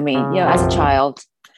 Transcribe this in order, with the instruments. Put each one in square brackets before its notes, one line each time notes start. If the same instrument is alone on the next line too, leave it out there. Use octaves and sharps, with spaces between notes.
[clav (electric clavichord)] C#3
F#2 C3 F3
[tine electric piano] A#1 F2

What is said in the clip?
mean you know as a child